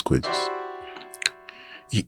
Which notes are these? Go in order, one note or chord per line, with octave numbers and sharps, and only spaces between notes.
E4 F#4 G4 C5 D5 E5